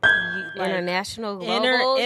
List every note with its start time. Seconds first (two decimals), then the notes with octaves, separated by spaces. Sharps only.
0.03 G6 G#6